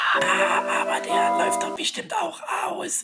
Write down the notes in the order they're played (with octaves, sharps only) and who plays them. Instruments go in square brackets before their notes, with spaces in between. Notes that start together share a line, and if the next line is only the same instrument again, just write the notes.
[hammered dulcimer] G3 B3 E4 [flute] C#5
[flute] D5
D5
E5
[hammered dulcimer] G3 B3 E4 [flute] F5